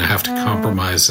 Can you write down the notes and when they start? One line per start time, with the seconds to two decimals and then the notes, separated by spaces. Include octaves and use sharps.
0.21 B3
0.49 A3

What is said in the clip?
to have to compromise